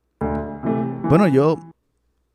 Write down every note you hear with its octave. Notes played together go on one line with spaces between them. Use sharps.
D2
C3 E3 A3
E3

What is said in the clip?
Bueno, yo,